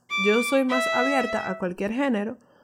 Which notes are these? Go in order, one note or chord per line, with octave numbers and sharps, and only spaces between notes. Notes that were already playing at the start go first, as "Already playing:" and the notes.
D6
E5